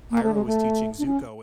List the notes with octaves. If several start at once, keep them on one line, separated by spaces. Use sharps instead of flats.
A#3
A3
G#3
A3
D4
C#4